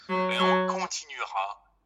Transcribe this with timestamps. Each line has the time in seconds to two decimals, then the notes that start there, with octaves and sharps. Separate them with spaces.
0.09 F#3
0.39 F#3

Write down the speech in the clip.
ben, on continuera